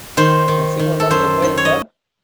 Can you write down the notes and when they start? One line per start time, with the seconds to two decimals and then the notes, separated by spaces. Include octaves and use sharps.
0.17 D#3 C5
0.48 D#3
0.79 D#3
1.00 A4
1.10 F#2 C5
1.42 D#3
1.57 C#5
1.65 D#5